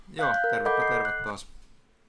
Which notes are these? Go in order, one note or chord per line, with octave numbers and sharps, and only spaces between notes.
F5 F#6 G6
A#4
A4 D#5 F#5 B5 D6 G6
C7
F#6